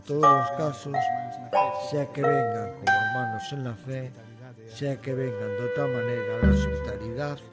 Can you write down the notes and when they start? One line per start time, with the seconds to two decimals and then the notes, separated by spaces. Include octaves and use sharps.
0.23 C#5 F5 G#5 D6
0.94 F5 F#5
1.53 C5 D5 G5 A5 B5
2.23 A#4 F5
2.87 G5
5.09 B4
6.43 D2 G3 F#6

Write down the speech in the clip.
todos los casos, sea que vengan como hermanos en la fe, sea que vengan de otra manera, la hospitalidad